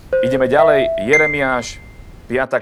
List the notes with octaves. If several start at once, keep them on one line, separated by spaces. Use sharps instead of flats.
C5
E5
C7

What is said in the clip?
Ideme ďalej. Jeremiáš, 5.